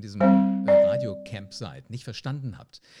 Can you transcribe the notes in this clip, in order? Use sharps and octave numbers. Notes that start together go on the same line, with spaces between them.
G3 C4 C5
D5